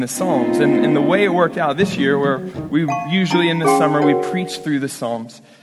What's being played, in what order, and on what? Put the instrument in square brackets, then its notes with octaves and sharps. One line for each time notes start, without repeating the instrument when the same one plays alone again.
[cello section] A3 B3 C4 D#4 F4
[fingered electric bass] E1 A1 F#3 G#3
F#3 A#3 C4 C#4
D#3 F#3 G3 C4
F#3
F1 C2 G#2 D#3
[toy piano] F5 A5 C#6
D4 E4 G#5 A#5
C#4 G#4 C#5 F5 G5 C6
F#4 A#4 C#5 F#5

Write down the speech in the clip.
the Psalms. And, and the way it worked out this year, where we usually in the summer we preach through the Psalms,